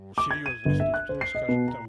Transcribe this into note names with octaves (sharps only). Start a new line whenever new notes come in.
D6
G#6
D#7
G1
E5
F#6
C5
C7
D#5
B2
A#5